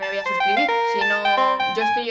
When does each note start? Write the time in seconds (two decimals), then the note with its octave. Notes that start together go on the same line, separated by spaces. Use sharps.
0.02 A5
0.25 C5
0.40 G5
0.57 F5
0.68 A#4
1.01 A5
1.25 G5
1.37 C4
1.60 G5
1.81 G#5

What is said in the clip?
me voy a suscribir? Si no, yo estoy